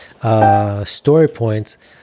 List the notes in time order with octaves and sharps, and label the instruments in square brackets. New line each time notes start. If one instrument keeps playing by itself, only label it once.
[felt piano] G5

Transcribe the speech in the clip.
uh story points